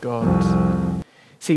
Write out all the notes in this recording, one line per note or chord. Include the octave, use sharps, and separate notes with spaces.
C2 F2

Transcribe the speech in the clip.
God. See,